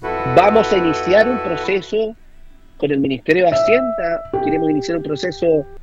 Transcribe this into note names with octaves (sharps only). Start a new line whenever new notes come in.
F2 E4 F#4 A4 B4
E5
G4